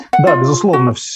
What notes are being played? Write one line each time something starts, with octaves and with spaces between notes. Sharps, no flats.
F#5
F4
F#4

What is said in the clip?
Да, безусловно,